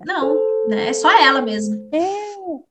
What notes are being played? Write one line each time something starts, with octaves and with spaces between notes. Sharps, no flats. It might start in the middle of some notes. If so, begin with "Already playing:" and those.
A4 C5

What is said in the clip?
Não, né? É só ela mesmo. É.